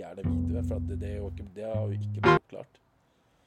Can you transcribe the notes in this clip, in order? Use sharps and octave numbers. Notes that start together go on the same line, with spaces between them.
C2 F2 B3
G#2
D#2 F4 C6